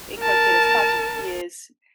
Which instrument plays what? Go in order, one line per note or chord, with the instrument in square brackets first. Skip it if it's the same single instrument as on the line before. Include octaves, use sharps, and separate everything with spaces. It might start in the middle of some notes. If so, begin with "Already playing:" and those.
[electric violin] A#4 A5